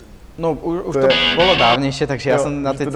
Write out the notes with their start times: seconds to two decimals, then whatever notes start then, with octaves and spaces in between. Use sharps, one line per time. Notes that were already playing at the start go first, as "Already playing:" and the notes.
1.11 B3 G#4
1.40 E2 F#4
1.59 F3 C#5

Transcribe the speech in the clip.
no, už, už To to, je- bolo dávnejšie, takže ja Jo, som na tej to